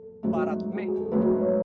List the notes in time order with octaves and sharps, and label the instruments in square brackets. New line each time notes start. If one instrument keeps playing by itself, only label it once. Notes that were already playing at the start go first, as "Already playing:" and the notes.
Already playing: [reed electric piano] A4
[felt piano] G#2 F#3 A3
[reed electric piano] F#4
G#4
A4
[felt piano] G#2 F#3 A3 [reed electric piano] B4
[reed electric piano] C#5